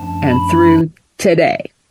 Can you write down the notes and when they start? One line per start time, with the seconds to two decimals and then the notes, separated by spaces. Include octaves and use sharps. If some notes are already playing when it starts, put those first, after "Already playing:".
Already playing: F#2 F3 A3 D4 A5
0.27 B5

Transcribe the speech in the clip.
and through today.